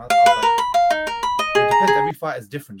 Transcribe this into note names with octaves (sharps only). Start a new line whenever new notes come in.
F5
B4
A#4
B5
F5
D#4
A#4
B5
D#5
G#4
A#5
G#4